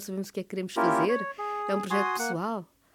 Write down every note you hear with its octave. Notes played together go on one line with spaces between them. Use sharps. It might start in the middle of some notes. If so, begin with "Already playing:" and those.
A#3 C#4 E4 F4 G4 A#4
C#5
G#4
F#4 G#5 C6 D#6
A#3 F#5